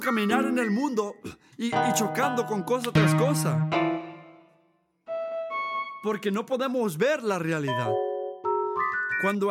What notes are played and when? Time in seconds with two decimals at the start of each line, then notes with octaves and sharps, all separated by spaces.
0.03 D6 E6 F6 A#6 C#7
0.29 A3 B3 E4 G#4
0.61 A#6 B6
1.72 D#3 B3
2.22 B3
2.95 D#3 D#5
3.72 E3 F3 D5
5.08 E5
5.51 C#6
7.67 D#5 B5 A6 G7
7.85 F#4 G#4 C#5 F#5
8.44 F#4 G#4 A#5 E6
8.76 C6 D6 D#6 A6 B6
8.92 F#6 A6
9.10 F#6 A6 A#6 D7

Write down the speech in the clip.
caminar en el mundo y, y chocando con cosa tras cosa porque no podemos ver la realidad. Cuando